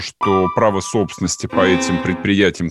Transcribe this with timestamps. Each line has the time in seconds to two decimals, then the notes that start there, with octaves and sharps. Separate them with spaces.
0.21 B5 D6
1.53 E2 C4